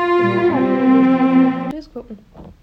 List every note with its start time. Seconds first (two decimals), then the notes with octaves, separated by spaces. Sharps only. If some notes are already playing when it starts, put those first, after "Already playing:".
Already playing: F4
0.19 A#2 G3
0.54 C3 G3 C4
0.90 C3 F3
1.24 A#2 F3